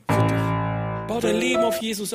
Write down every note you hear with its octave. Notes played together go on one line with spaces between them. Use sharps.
A1
F3
E5